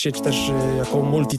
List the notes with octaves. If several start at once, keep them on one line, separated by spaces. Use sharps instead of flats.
A2 A3 C#4
A2 A3 B3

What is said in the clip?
sieć też y, jako multi